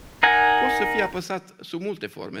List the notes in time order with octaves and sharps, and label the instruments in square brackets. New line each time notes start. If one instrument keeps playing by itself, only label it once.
[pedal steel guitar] D#4 A#4 F#5 G#5